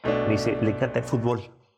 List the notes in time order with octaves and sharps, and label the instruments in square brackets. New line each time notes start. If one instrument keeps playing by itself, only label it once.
[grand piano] B1 B2 A3 D4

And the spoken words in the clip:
Me dice, le encanta el fútbol.